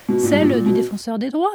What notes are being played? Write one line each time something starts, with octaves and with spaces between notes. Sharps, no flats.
B2
A#2
G2
A#2
A#2
B2